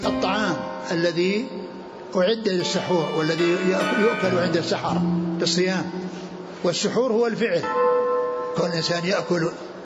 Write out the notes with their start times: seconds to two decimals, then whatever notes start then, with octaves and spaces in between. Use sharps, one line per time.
0.03 C4 D#5
2.60 A4 D5
3.38 A3 D4 E4
3.80 C#3 D#5 A5 F#6
4.24 B2 A#3 E4
4.88 F3 E4
7.63 B4 D#5 A5 C6 E6 A6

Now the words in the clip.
الطعام الذي أعد للسحور والذي يؤكل عند السحر بالصيام. والسحور هو الفعل. كون الإنسان يأكل